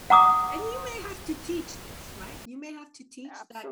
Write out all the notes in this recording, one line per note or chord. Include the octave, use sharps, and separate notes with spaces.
F#5 A#5 D6 D#6